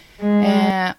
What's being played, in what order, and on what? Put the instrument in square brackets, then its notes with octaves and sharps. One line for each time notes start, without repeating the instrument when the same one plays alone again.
[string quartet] G#3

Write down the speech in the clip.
Eh,